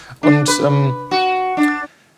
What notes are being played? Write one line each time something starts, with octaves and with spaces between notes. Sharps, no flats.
D4
B4
F#4
D4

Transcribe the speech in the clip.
und ähm,